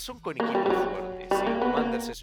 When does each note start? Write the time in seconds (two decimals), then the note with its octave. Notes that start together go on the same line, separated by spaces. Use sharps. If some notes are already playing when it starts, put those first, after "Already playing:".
0.40 A#3
0.55 G3
0.66 G3
0.70 F#3
1.31 G3
1.47 A#3
1.62 B3
1.77 A#3